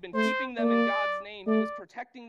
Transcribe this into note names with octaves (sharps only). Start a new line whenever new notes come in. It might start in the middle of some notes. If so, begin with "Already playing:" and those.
A3 C5
A#3 D5
A3 D5